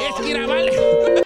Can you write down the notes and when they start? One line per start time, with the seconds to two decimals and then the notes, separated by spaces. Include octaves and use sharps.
0.18 A#3 G4 A#4
0.48 C5
0.77 A#4 D5
1.07 F4 C5